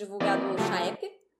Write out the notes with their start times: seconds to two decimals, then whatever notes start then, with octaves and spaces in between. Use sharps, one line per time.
0.20 E3 A#3 C4 E4 D5 D#5
0.57 C#3 F#3 A3 F4 G4 A4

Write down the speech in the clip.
divulgado o Chaep,